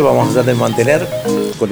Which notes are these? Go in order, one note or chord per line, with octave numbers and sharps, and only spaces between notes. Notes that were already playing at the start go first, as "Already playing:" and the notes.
D#3 C4 D#4 A#5
G#5
C5
D#5
G#3 C4 D#4 A#4
G#4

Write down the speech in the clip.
vamos a tratar de mantener con